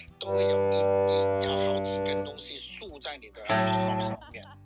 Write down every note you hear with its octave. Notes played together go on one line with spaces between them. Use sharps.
G2 G3
A2 F#3 A5